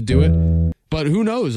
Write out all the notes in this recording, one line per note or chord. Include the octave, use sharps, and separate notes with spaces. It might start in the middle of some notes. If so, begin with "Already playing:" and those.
E2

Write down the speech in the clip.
do it. But who knows?